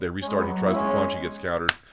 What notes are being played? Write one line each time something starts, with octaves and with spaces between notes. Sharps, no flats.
G#3 C#4
B3
F#3
B3 E4
G#3 C#4
G#3